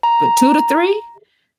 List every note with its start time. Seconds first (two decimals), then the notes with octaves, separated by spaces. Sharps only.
0.03 A#5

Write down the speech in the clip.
but 2 to 3?